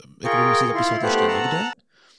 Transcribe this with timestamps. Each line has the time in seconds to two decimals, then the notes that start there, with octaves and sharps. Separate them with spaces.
0.25 F4 G#4 A#4 G5 C#6
0.75 E4 F4 C6
1.03 A3 B3 G4 C5 F#5
1.28 F#5 A5 A#5 E6